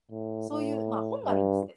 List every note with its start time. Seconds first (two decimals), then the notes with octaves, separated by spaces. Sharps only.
0.11 A2
0.50 A2
1.25 G2